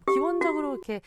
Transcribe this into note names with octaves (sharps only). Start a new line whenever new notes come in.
G4
F#4